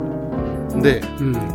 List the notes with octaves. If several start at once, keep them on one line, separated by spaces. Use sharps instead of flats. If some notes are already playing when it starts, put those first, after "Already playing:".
Already playing: C2 C3 D#3 C#4 D#4
D#4
D#2 C4
D#3 F#3 A3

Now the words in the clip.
でうん。